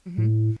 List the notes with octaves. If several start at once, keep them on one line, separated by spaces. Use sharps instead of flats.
A2